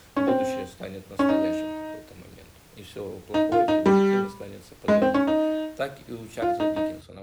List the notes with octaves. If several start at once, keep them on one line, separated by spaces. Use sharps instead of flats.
C#4
C4
C#4
D#4
D#4
F4
D#4
G3
G#3
C4
C#4
D#4
F4
D#4
D#4